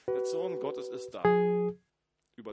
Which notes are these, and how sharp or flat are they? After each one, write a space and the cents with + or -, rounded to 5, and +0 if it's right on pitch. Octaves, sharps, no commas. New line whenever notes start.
F#4 +40 B4 +0
F3 +45 G#4 +0